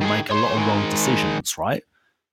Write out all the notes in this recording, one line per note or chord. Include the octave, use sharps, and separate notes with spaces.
D#3 G#4
C#5 C6
D#3 G#3